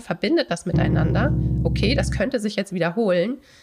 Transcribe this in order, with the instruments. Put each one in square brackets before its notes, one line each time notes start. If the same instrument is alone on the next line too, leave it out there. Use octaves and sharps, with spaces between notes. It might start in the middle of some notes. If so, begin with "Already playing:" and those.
[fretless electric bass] C2 A#2 D#3 F3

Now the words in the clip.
verbindet das miteinander. Okay, das könnte sich jetzt wiederholen.